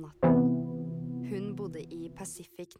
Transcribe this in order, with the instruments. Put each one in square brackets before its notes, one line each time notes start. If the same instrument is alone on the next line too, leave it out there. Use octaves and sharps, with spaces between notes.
[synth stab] C3 E3 B3